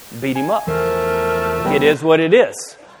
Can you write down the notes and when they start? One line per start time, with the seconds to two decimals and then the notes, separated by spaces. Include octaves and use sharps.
0.36 G#5
0.67 E2 F3 A3 A#4 C5
1.65 G3 B3 A#4 C#5 G5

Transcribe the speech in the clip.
beat him up. Like it is what it is.